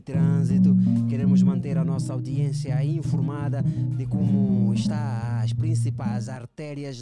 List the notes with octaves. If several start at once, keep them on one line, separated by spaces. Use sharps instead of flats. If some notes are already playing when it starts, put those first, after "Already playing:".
A#2 E3
A#2 F#3
A#2 A#3
B2 F#3
F3
B2
E3
E3
B2 D#3
B2 D3
B2 D3
B2 D#3
E3
D#3
B2
E3
D#3
B2
A#2 G3
F#3
G3
A#2 G3
A3
A#2 G#3
A#2
A#2
A#2
G#3